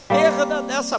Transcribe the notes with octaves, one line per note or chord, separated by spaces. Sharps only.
G3 A#3 C4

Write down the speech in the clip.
perda, dessa